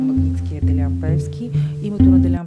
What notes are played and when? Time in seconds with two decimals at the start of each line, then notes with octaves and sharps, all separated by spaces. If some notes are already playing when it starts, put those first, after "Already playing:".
Already playing: C4
0.17 F2
0.62 F2
1.08 D3
1.54 D3
2.00 F2 C4